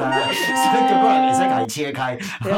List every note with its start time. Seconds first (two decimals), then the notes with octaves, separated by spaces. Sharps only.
0.11 A#5
0.48 C4